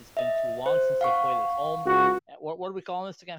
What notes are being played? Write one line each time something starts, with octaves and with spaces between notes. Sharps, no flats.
D#5 E5
C5
F5 F#5 C#6
C#2 F#4